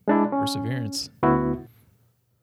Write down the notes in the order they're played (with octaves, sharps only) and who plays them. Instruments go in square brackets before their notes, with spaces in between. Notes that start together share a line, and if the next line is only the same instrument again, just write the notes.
[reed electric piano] G#3 D4 E4
C#4
D2 B3 E4 F#4